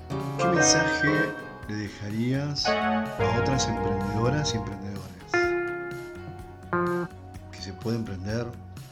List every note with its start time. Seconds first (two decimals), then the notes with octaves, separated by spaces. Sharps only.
0.10 C#3 G3
0.38 A2 A4 C5 F5 D6
0.56 D#4 B4 C#5 F#5 G6
1.07 D2 G2 D3 G#4 C5
2.65 A3 C#5 D#5 F#5 G#5
3.18 A#1 G2 A#4 F5 G#5 C6
5.34 F4
6.73 F3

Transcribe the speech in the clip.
¿qué mensaje le dejarías a otras emprendedoras y emprendedores? Que se puede emprender,